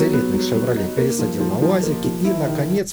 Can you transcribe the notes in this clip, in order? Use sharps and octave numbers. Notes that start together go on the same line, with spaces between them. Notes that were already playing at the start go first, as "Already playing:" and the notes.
Already playing: F#3 B3
B3
F#3
F#3
D#4
A#3
F3
F3
F3
A#3
F3
E4
D#3